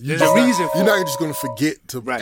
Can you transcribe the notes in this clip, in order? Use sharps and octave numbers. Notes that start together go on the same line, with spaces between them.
C#5 D#5 A#5 B5